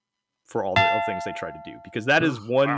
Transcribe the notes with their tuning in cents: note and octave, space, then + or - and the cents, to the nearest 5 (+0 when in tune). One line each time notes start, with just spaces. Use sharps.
F5 -35 A5 +0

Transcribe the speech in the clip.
for all the other things they tried to do because that is Ugh, one.